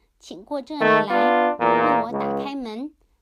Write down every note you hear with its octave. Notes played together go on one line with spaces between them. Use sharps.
D#3 A3
B3 D4 F4
E2 A#2
C#2